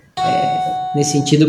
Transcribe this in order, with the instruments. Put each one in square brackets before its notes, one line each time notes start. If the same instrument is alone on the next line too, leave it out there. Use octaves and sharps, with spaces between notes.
[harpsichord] F#4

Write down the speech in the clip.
é, nesse sentido,